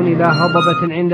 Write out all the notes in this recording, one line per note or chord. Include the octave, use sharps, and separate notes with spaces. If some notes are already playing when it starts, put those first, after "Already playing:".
Already playing: C3 D#3 G3 A#3
F6
D#6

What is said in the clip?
إلى هضبة عند